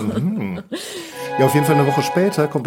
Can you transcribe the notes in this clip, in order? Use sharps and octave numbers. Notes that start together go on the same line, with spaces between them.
C#3 B4 F#5 G#5